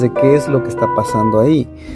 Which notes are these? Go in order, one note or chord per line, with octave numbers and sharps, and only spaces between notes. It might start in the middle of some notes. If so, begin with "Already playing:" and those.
Already playing: F4
B4 D5
F4
B4
B4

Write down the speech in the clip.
de qué es lo que está pasando ahí.